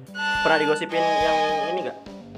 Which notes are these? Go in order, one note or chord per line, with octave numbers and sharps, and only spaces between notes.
A5 F#6
D#5 G#5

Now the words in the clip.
pernah digosipin yang ini enggak?